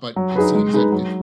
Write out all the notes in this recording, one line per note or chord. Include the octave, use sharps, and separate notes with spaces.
F#3
D#4 G#4 B4
G#3
D#4 G#4 B4
F#3